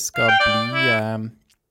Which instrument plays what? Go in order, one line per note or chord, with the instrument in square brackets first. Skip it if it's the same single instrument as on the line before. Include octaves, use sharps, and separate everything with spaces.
[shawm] F5
G5
D5
E4